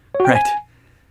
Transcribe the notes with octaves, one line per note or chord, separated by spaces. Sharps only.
C#5
F#4
G5
C5
G#5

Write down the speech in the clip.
right?